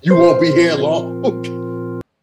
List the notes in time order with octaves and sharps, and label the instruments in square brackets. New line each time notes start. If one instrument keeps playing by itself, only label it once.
[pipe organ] A#2 F3 C4 F4 A#4 [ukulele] C5